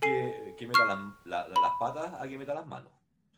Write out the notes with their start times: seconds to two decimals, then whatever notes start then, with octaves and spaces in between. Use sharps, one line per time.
0.02 A4 G#5 C7
0.74 C#6 F6 C7
1.56 B5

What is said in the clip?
que, que meta las, la- las patas a que meta las manos.